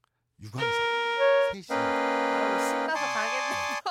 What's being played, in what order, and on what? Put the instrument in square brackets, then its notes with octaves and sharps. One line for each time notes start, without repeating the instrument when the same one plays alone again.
[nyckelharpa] A#4
[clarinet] C#5
[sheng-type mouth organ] A#3 C#4 B4 D#5 F5 G5
D5 G#5 A5 C6 C#6 D#6